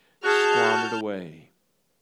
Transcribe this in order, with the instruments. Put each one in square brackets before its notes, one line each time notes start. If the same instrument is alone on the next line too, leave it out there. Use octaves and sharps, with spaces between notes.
[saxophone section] F#4 [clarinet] G#4 [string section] A5 F6 G6